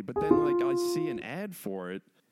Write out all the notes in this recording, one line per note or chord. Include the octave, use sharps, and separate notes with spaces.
G#4
F4